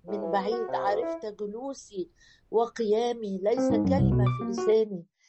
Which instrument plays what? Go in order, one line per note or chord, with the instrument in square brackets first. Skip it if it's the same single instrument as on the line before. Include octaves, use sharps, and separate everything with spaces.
[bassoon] A2
E3
B3
F#4
C3
D2
E4
[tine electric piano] C4
G#2
F#2
C2
B2
D6
A#3
F#4